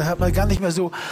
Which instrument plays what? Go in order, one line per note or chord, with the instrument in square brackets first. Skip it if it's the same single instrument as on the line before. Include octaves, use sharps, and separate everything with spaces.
[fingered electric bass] F#1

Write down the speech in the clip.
Dann hat man gar nicht mehr so,